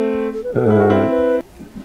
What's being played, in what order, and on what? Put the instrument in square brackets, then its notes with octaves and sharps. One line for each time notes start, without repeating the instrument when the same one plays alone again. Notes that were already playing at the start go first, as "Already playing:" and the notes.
Already playing: [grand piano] A3 C4 [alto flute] A4
[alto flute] A4
B4
A4
[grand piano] E4
F#4
C4 E4
[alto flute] B4